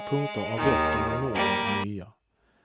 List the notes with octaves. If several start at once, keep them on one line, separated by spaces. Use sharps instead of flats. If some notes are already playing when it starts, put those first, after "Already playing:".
Already playing: G#3
D#2 D#3
G3 A#3